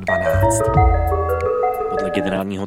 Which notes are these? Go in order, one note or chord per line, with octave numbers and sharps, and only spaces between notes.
E5
C#5
E4
A4
F#5
D5
G4
B4
A4
F#5
A4
D5
D4